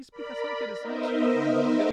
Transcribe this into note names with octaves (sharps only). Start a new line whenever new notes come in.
A#4 D5 B5
B3 D#4 A#4 C5 D#5 E5